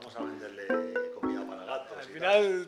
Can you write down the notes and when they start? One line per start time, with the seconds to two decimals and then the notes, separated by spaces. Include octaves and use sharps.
0.18 A#3 D4 F#4
0.69 B3 E4 A4 C5
0.96 B4
1.23 C4 D#4 F#4 A4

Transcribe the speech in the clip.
vamos a venderle comida para gatos. Al final tal.